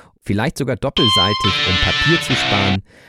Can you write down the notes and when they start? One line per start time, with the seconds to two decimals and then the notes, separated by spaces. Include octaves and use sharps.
0.98 C6
1.45 A4 D5
2.31 C2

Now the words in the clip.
vielleicht sogar doppelseitig, um Papier zu sparen.